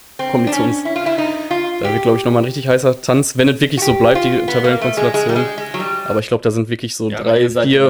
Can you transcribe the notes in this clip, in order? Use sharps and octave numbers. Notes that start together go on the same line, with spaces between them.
C4
D4
C#4
E4
F4
E4
D#4
F4
G4
F#4
G4
F4
B3
A#3
A3
G#3
G#3
G3
G#3
G#3
F#3
G3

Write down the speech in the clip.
Kommen die zu uns. Da wird, glaube ich, nochmal ein richtig heißer Tanz, wenn es wirklich so bleibt, die Tabellenkonstellation. Aber ich glaube, da sind wirklich so Ja, aber drei, ihr seid ja vier.